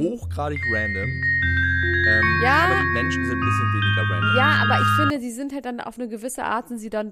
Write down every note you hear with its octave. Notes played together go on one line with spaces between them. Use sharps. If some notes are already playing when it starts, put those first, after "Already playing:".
F2
C7
F2 A#6
C3 C7
A#6
F2 G6
G6
G#6
F4 A#6
G#6
A#6
D#3 C#6 C#7
F4
C4
G#2 D#6 D#7
G#2 G6 G7
G#3 F6 F7
G#6
G#2 D#6
D#6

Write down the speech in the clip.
hochgradig random. Ähm, Ja. Aber die Menschen sind ein bisschen weniger random. Ja, aber ich finde, sie sind halt dann auf eine gewisse Art, sind sie dann